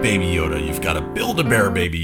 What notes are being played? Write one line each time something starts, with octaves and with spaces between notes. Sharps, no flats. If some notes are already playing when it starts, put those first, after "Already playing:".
Already playing: D3 G3 C4
F2
F2
D3
F2
F2
F3 A#3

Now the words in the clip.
Baby Yoda. You've got a Build-A-Bear Baby